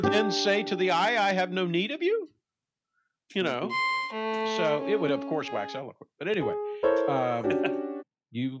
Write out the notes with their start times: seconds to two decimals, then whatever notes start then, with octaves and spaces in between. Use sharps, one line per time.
0.03 D4 G4
3.71 C6
4.13 A3
4.82 C#4
5.45 G#4
6.40 G#4
6.83 E4 A4 A#4 C5 C#5
7.43 C#4 D4 F#4 G4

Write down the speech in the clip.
then say to the eye, "I have no need of you"? You know. Mm-hmm. So it would, of course, wax eloquent. But anyway, um, you